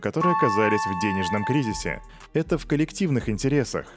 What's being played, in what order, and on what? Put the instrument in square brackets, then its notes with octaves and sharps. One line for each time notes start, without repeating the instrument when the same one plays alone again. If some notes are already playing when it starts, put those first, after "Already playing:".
[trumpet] A5 [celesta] C#6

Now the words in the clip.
которые оказались в денежном кризисе. Это в коллективных интересах.